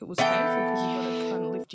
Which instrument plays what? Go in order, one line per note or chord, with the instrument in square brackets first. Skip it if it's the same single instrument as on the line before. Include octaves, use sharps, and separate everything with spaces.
[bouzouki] E3 B3 A4 G5